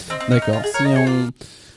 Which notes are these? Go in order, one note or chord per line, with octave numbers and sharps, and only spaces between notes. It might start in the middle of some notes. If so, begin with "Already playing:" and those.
C4 D#5
C4
C#4
D#4
F4
G#4
A#4 C#5
A#4 D#5
G#4 C#5
A#3 F4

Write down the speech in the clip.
d'accord. Si on